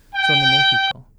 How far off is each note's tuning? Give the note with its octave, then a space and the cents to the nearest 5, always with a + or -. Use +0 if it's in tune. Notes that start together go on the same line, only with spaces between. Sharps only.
G5 -15